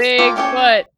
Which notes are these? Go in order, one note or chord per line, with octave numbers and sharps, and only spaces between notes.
F4 G4 A4 A#4 C#5
C#4 D4 G4 A4 C#5